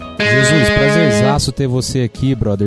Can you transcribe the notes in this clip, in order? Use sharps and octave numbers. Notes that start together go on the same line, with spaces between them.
G#3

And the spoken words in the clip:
Jesus, prazerzaço ter você aqui, brother.